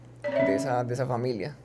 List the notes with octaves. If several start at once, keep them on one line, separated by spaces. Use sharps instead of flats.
C4 C#4 C#5 D5 E5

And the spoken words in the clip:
de esa, de esa familia.